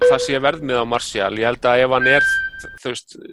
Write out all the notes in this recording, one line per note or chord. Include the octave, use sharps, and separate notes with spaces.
B4
G6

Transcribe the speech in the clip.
það sé verðmið á Martial. Ég held að ef hann er veist,